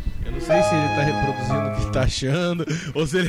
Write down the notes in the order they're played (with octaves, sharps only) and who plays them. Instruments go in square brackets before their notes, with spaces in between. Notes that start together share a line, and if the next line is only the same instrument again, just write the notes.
[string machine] E3 F4
[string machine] G#2 [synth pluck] D#5 D#6 [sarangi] G#5
[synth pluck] E5 C#6 D6